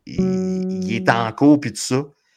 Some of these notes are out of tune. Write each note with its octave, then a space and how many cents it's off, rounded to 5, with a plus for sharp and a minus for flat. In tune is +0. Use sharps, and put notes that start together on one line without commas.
F#3 +10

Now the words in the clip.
Il, est en cours, puis tout ça.